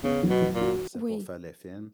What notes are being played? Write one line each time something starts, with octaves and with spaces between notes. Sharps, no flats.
C#3 B3
F#3
B2
F#3
A#2
F#4